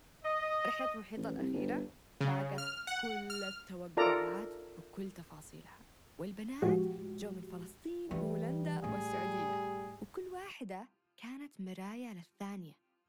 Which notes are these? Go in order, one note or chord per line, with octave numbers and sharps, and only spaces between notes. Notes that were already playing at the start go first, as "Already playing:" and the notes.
D#5
A1
C2
G1
C#3
F6
F#5
F6
F4 A4 A#4 D5 A#5
A2 F3 G#3 F#4 G4
E3 G3
A2 G#4